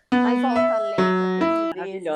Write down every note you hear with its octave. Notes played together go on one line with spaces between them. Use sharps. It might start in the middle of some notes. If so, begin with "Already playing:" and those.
B3
E5
F#3
E4